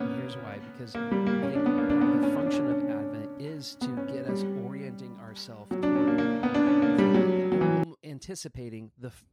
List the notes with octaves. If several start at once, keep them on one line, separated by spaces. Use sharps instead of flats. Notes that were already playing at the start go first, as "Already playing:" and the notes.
Already playing: A#3 B3 C#4
A#3
G3
A#3
C#4
D4
B3
A#3
D4
B3
C#4
C#4
C#4
D4
C#4
C#4
B3
C#4
G3
F#3
D4
C#4
A#3
A#3
B3
D4
C#4
A#3
G3
F#3
F#3
E3